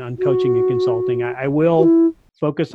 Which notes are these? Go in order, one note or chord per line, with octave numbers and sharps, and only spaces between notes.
F#4
F#4
E4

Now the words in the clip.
on coaching and consulting. I, I will focus